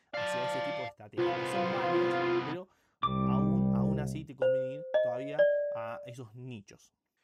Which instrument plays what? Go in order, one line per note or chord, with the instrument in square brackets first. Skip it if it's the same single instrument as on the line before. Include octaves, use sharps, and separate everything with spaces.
[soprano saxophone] D5 [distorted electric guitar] F5 A5
[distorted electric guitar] C2 B3 [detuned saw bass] F4 [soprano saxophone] C5
[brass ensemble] C2 [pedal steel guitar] G3 D6
[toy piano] C5
D#5
D5